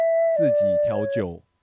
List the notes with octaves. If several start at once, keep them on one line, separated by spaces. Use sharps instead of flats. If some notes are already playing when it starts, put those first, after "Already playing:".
Already playing: E5
D5
C#5